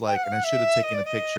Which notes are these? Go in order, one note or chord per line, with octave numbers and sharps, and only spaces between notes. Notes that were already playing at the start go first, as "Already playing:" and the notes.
G5
F#5
F5
F#5
E5
D#5
D5
D#5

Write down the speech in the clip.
like, and I should have taken a picture.